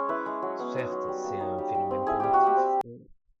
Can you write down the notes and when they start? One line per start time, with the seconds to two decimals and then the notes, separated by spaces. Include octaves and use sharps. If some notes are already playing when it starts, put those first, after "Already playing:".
Already playing: G#3 C#4 C#5
0.09 E4 B4
0.26 G#3
0.42 F#3
0.60 B3
0.75 D#4
0.92 F#3
1.09 G3
1.24 A#3
1.41 D#4
1.58 G3
1.75 G3
1.91 C4
2.07 E4 G#4
2.20 G3 G4
2.33 F#4
2.40 G3
2.46 G4
2.57 C4